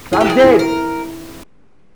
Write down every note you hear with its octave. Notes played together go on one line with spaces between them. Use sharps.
E4 G#4
G4
G#4
E4
A#4